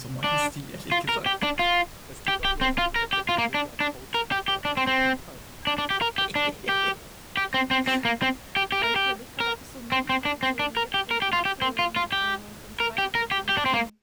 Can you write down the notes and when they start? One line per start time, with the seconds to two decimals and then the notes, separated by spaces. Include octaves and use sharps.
0.24 D4
0.92 F4
1.09 A#4
1.26 G4
1.43 D4
1.59 F4
2.28 G4
2.45 G4
2.61 C4
2.78 F4
2.96 A#4
3.13 G4
3.29 F4
3.38 A#3
3.54 D4
3.80 D4
4.14 A#4
4.32 G4
4.48 G4
4.65 D4
4.77 C4
4.87 C4
5.67 D4
5.78 D4
5.90 G4
6.01 A#4
6.18 G4
6.35 D4
6.69 G4
7.37 G4
7.54 C4
7.71 C4
7.87 C4
8.05 A#3
8.22 C4
8.56 G4
8.72 G4
8.84 A#4
8.96 G4
9.40 A#4
9.92 C4
10.09 C4
10.25 D4
10.43 C4
10.59 D4
10.77 A#4
10.94 G4
11.11 A#4
11.22 G4
11.33 F4
11.45 G4
11.62 C4
11.79 F4
11.96 F4
12.12 G4
12.80 A#4
12.98 G4
13.15 A#4
13.31 G4
13.49 G4
13.57 D4
13.66 C4
13.74 A#3